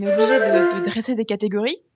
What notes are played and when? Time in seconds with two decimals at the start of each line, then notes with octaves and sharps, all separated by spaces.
0.06 D5
0.17 A4
0.29 C5
0.40 E5
0.51 F4